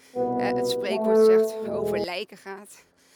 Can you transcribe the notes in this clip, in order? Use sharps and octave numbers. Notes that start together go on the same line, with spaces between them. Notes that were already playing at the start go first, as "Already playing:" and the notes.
C2 B2 B3
A3
E2 B2 G#3